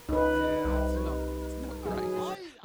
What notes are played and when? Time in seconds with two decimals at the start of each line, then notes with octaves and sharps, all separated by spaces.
0.09 C#2 D#4 B4
0.65 C2
1.86 F#3 G#4